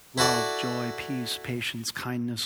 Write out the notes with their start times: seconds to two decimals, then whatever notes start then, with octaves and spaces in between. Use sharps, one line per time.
0.18 E4 F#4 A4 D5